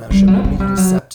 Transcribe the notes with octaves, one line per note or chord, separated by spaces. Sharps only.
G3
F#3
C4
B3
G3
F#3